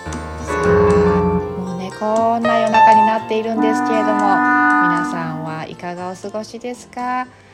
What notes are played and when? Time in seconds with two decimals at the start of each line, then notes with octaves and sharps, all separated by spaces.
0.05 D#2
0.48 D4 F#4 G#4 A4 B4 C#5
0.65 B1 F2 G#2 F3 F#3
0.87 A4
1.06 D6
2.45 D#5
2.74 A5
3.56 B3 D4